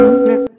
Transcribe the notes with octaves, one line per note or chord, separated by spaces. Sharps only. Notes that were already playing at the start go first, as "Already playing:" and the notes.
Already playing: C#4 B4